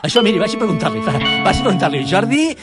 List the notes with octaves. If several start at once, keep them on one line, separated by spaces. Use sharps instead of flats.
A3 A#4 C#6
C#3 F#5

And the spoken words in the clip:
Això, miri, vagi a preguntar-li, va, vagi a preguntar-li. Jordi,